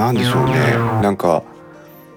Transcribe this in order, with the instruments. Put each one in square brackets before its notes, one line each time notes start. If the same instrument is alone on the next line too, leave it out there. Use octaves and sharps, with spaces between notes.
[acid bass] B2
C3
C3
A#2
A2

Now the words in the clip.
なんでしょうね。なんか